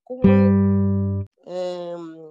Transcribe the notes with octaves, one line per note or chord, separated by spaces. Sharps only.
G2 G3